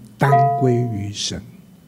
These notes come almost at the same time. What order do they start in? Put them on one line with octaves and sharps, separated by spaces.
B5 A4 F5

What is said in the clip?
单归于神，